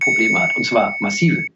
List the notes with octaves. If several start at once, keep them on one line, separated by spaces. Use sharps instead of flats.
C#7